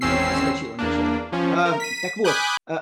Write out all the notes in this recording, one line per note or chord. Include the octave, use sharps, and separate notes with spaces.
G#1 E2 C4 C#4 E6 C7
E2 A#3 D4
F3 C#4
A#4
B6 D#7
G#5 B5 D6 D#6 F#6 G6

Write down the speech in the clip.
у меня подскочило нечаянно. Эм... Так вот, э,